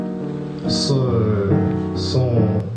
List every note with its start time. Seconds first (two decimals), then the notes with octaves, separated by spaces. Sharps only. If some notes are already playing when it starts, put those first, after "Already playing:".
Already playing: D3 F#3 A#3 D#4
0.21 D3
0.64 F#3 A#3 D#4
1.08 F#2
1.50 D#3 F#3 A3
1.95 F#2
2.37 D#3 F#3 A3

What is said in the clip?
euh,